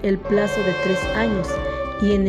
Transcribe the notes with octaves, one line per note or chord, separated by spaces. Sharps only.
D3 C5 C#5
D5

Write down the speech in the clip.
el plazo de tres años y en